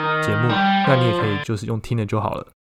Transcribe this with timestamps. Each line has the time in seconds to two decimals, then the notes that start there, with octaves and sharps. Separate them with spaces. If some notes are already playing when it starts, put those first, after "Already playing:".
Already playing: D#3
0.49 G3
0.84 F3
1.19 D3